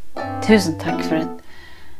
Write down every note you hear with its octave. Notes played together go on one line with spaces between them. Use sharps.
G2 C4 C#4 D5 E5
A5
F2 B3 E4 A4 F#5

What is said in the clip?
Tusen tack för att